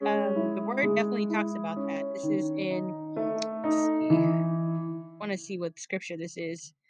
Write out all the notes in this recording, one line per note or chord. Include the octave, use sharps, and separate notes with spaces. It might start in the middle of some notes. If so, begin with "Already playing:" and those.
Already playing: G#3 C#4
E4
G#3
E4
C#4
D#3
D#4
A3
D#4
E3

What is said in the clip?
Um, the word definitely talks about that. This is in. Let's see. I want to see what scripture this is,